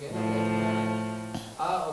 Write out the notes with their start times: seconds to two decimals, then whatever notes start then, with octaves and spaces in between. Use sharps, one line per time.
0.11 A2 F3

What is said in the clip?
generell her. Ne? Ah,